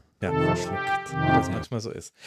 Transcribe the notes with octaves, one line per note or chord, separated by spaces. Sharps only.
F2 C3 D#3 A4
G4
F2 C3 D#3 G4